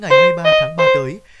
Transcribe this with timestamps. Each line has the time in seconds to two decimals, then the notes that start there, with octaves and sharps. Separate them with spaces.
0.11 C5
0.45 D#5
0.79 C5